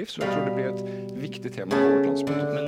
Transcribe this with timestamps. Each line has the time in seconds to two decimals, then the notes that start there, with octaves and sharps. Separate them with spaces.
0.21 B2 G3 B4 D#5 F5
1.71 C#3 A3 B3 G#4 A5
2.27 D3